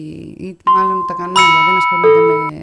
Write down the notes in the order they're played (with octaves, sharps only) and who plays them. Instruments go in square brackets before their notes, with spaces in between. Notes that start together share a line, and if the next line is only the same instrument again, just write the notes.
[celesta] C6
[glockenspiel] B5 E6 C#7
[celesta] A4